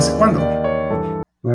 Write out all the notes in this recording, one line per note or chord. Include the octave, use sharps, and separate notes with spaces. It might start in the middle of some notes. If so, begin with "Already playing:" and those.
Already playing: D#2 C#3 E3 D5
D#2 D#3 D5
C#5
G2 E3 A4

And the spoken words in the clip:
hace cuándo.